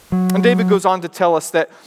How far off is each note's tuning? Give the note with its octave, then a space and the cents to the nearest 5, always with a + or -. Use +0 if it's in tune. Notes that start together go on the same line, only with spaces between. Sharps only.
F#3 -10